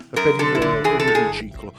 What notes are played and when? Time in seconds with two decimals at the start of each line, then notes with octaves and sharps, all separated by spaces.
0.16 F#2 A#4
0.39 D3 A4
0.55 E4
0.62 D3
0.84 E3 G#4
1.00 A4
1.07 A2
1.15 G#4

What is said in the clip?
per, il, per il riciclo.